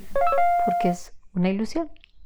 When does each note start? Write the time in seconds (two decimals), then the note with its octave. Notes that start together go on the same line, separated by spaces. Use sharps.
0.16 C#5
0.21 F5
0.27 E6
0.32 C#5
0.38 F5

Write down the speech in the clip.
porque es una ilusión